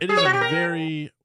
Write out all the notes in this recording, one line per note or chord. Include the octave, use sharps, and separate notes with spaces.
G#4
C#5
F#4
G4
A#4